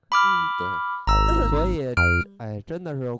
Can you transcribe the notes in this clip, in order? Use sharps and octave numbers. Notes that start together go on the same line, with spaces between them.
B5 D6 F6
G#1 A#5 E6
F2 F6 D7